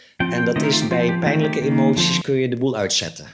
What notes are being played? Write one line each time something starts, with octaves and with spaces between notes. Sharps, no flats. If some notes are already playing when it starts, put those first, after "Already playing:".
F3 C4 G5
G5
D#3 A3 C4 D#5
A#4
F4
G4
F3 C4 F4
G4
D#3 A3 C4 G4
G4
D#3 A#3
D3 F3 C4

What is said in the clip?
En dat is bij pijnlijke emoties kun je de boel uitzetten.